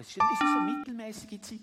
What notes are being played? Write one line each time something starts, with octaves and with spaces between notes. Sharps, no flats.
A5 D6
D4